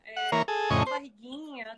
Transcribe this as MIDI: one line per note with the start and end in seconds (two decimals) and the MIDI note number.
0.17 0.31 78
0.32 0.42 52
0.32 0.42 58
0.32 0.42 70
0.32 0.42 73
0.48 0.70 68
0.48 0.70 69
0.70 0.83 41
0.70 0.83 45
0.70 0.83 49
0.70 0.83 75
0.70 0.83 80
0.70 0.83 85
0.87 0.97 72